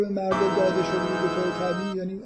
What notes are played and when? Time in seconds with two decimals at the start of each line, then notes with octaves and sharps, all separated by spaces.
0.31 B1 G#2 E3 D#4 E5 D6 E6 G6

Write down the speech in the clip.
به مردا داده شده بود به طور طبیعی. یعنی